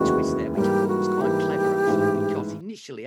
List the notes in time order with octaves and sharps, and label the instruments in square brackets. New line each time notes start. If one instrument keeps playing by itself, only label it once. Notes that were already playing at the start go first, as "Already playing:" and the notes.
Already playing: [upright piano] F1 D#2 C#3 E3 G#3 [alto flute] F#4
[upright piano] G#2 E3 G3 A#3 [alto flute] G4
[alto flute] F#4
[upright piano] G#2 E3 G3 A#3 [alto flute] G4
[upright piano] A1 G#2 E3 G#3